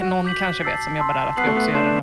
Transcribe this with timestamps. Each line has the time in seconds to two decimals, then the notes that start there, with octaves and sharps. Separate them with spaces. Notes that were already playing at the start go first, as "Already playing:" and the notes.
Already playing: F#4
0.25 D6 G6 B6 F#7
0.62 A5 E6 A6 C7
0.99 A5 C6 E6
1.36 B3 F#6 C7 F#7
1.46 A3
1.56 B3
1.74 D4 C6 G6 C7 E7